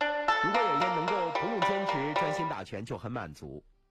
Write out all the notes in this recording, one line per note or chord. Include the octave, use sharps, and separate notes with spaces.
D4
A4
A#3
A#3
A#3
G3
G3
A#3
G3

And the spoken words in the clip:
如果有一天能够不用坚持专心打拳就很满足。